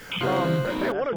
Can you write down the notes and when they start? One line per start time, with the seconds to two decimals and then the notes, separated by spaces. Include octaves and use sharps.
0.21 C2 C#3 F3 F#3 C5 F#6
0.68 B1 A3 A#4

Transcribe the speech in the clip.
Sure. Um, That's hey, what a...